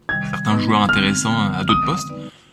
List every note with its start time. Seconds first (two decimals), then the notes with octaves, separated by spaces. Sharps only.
0.09 C3 D#3 G3 G#6
0.49 B3 D#4 B4 D#5
0.89 D3 G#3 C4 F6
1.29 D3 F3 B3
1.69 D#3 G#3 C4 D#6
2.09 G3 B3 D#4 B4 D5